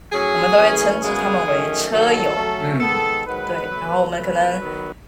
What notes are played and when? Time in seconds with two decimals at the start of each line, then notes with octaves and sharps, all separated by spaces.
0.11 A2 F#3 C#4 G#4
0.56 F#2 E3 A3 C#4
1.00 F#2 C#3 G#3 B3 G#4
1.46 F#2 D#3 A3 C#4
1.91 D#3 F#3 B3 A4
2.35 C#3 F#3 A3 C#4
2.80 D#3 G#3 B3 A4
3.26 G#2 D#3 F#3 B4
3.70 B2 F#3 A3
4.15 B2 F#3 A3 C#4 B4
4.60 D#3 F#3 B3